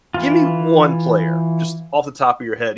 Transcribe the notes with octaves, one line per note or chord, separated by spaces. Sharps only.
E3 F4